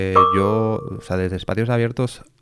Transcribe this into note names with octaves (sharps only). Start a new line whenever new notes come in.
A#4 C#6 D6